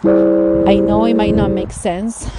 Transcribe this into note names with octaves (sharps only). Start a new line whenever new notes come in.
G3 E4 G#4 C5 D5